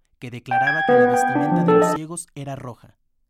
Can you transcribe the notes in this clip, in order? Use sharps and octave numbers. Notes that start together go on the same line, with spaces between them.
G5
G#6
B3
G5
D4
F3
A4
D#5